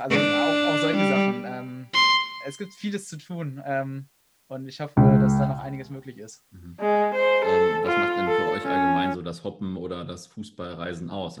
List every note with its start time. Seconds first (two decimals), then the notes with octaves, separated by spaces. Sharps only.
0.11 D4
0.96 G3
1.94 C6
4.97 C#2
6.80 G#3
7.15 C5
7.45 A4
7.87 F4
8.27 A4
8.63 C#4